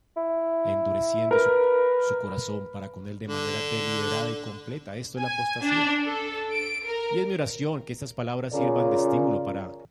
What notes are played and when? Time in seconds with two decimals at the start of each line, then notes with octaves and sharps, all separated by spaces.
0.17 E4
1.31 A#4 B4
3.27 D3
5.20 G#5
5.64 D4
6.04 A4
6.54 D7
6.86 A#4
8.53 C#3 C#4 F4 A#4 D5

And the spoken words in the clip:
endureciendo su, corazón para con Él de manera deliberada y completa. Esto es la apostasía. Y es mi oración que estas palabras sirvan de estímulo para